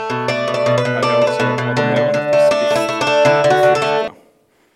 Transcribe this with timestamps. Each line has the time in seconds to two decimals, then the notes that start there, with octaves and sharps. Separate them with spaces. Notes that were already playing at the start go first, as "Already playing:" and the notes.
Already playing: A3
0.10 B2
0.28 A3 D5
0.48 B2
0.54 D5
0.66 B2
0.78 B4
0.85 B2
1.03 A3 D5
1.21 A3
1.27 B4
1.40 B2
1.58 B2
1.77 D3
1.96 D3
2.14 D3
2.33 A3
2.51 A3 D4
2.70 A3
2.76 E4
2.89 A3
3.01 D4
3.07 A3
3.25 D3 E4
3.44 D3
3.50 F#4
3.63 D3
3.75 A4
3.82 A3